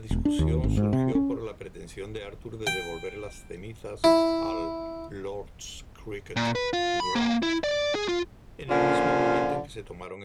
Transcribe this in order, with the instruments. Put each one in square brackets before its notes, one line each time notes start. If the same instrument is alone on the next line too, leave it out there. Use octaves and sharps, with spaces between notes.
[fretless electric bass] E1
D4
D#2
G#1
G#2
C3
C#4
[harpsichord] G5
E4
[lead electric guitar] A#2
B4
F4
B5
A#3
E4
D5
G#4
F4
[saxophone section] A#2 D3 F3 C#4 F4